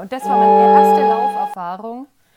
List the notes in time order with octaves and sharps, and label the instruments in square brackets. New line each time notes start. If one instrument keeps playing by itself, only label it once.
[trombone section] G3 A4 [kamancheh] G#5